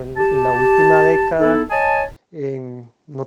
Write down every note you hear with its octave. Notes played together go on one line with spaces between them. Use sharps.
G4 A5
B3 D#4 E4 A4
C#5 D#5 G#5 A5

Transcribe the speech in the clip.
en la última década, no,